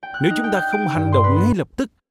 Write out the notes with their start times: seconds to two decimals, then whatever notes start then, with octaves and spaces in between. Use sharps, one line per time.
0.03 G5
0.14 F#6
0.30 D#4
0.44 G5
0.56 G6
0.72 D7
0.95 G2
1.12 C6
1.24 B4
1.36 B3